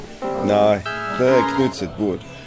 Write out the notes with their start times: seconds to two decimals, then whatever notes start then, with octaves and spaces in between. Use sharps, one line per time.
0.22 G3 C4
0.86 G#4 E5 E6 F6 G6
1.27 C#4 G#4 A#4 B4 A#5 C6